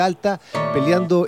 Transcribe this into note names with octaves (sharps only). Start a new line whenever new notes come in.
A#2 D#3 G3 A3 C#5 D5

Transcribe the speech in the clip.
alta, peleando